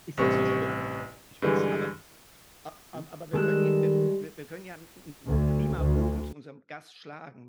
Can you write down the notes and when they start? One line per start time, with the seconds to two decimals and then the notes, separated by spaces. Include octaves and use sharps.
0.17 A1 G2 C3 C#6
1.42 G2 D3 E3 G#3
3.33 D#3 G3 G#3 A4 F#6
5.26 D2
5.75 D2